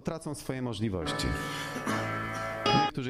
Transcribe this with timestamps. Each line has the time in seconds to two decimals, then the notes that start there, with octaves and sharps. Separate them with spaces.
1.02 A1 D3
1.87 A1 A2
2.66 G#4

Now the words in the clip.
tracą swoje możliwości. My, którzy